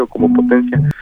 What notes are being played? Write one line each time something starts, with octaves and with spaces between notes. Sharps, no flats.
B3
D3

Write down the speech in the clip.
o como potencia